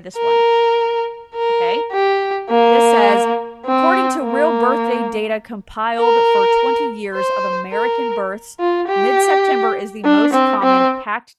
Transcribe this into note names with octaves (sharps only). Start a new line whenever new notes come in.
A#4
A#4
G4
A#3
C4
A#3
A#4
C5
A#4
F4
G4
D4
C4
C4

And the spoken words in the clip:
this one. Okay. This says According to real birthday data compiled for 20 years of American births, mid September is the most common packed